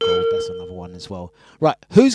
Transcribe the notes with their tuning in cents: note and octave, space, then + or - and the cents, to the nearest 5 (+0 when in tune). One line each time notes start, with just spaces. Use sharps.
A#4 -25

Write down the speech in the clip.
gold. That's another one as well. Right, who's